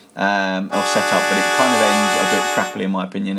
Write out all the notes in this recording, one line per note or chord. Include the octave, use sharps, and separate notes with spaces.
D4 F#4 G#4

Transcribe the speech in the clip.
um, or set up. But it kind of ends a bit crappily, in my opinion.